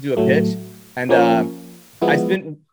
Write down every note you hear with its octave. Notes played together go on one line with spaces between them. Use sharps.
A2 F#3 A3
F3 A#3 C#4
F3 G#3 B3 E4